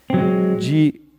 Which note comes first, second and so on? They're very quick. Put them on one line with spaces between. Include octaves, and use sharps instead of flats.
C4 F#3 G#3